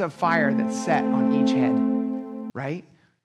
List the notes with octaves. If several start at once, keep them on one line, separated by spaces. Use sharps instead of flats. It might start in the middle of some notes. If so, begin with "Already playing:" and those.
A3 C4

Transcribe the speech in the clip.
of fire that set on each head, right?